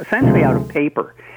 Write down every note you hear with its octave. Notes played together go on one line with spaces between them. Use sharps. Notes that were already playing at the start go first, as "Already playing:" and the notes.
D2 C3 F3 G#3